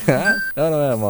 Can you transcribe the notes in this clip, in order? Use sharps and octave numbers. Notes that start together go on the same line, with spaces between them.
G6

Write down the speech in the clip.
É? Ela não é, amor?